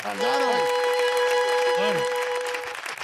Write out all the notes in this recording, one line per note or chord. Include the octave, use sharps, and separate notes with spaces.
B4 G#5